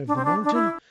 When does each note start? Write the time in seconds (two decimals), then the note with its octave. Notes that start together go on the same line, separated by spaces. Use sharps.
0.07 D4
0.16 C4
0.25 D4
0.44 D4
0.53 E4